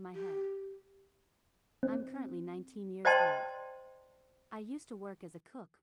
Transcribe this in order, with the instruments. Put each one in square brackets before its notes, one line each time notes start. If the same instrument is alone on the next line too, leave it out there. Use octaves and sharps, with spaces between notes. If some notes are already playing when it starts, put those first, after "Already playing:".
[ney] G4
[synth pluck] C4
[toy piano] C5 D5 D#5 G5 A5 C6